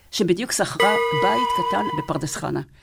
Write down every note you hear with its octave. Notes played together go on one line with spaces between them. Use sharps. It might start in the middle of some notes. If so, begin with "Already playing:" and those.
A#4 B5 B6 F#7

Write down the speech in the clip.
שבדיוק שכרה בית קטן בפרדס חנה.